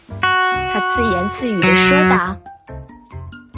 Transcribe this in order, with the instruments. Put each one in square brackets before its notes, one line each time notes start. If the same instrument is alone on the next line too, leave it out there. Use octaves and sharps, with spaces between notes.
[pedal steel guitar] F#4
[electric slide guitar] F#3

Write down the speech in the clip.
他自言自语的说道。